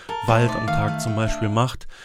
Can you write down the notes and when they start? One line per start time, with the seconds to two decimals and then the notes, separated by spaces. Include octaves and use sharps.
0.09 A4 A#4
0.28 A3 C5
0.48 D#4 D5
0.68 D#3 F5
0.88 A3
1.07 A3
1.27 D4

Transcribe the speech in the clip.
Wald am Tag zum Beispiel macht,